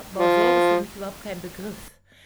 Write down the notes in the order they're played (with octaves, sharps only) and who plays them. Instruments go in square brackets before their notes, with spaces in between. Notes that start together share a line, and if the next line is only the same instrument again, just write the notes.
[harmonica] F3